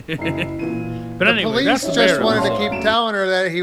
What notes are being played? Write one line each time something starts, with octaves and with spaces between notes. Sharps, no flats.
F#1 E4 C7
A#2 E3 D#7
C#4 D#4 G4 E5
A#2 A3 B3 C#4 D4 F#4
C#5 D5 E5 F5 A5 C6
F#2 A3 D7 E7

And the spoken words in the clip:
But the anyway, police that's the just bear wanted to keep telling her that he